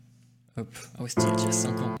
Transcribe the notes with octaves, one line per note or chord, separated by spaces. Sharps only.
A2 F3